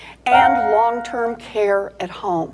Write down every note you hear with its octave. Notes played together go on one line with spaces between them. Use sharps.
F5 F#5 A#5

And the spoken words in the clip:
and long-term care at home.